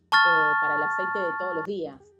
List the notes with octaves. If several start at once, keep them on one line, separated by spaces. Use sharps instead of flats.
A5 C#6 F6 A6